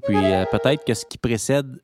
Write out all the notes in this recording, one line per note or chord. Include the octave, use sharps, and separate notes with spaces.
C#5
G#4
E5
G5
A#4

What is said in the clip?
Puis euh, peut-être que ce qui précède